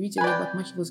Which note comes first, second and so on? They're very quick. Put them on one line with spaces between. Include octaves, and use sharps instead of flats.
G#5 B4 D5 G5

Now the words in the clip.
видео, я бы отмахивалась,